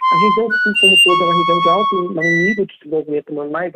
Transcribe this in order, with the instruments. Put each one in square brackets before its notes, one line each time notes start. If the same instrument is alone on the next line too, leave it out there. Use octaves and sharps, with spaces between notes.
[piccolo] C6
F#6
F7
C#6
B6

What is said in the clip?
A região, assim como toda, é uma região de alto, nível de desenvolvimento humano mais